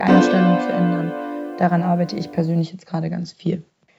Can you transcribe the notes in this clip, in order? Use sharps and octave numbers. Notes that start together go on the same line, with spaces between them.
B3 D4 F4 A4 C5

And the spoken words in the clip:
Einstellung zu ändern. Daran arbeite ich persönlich jetzt gerade ganz viel.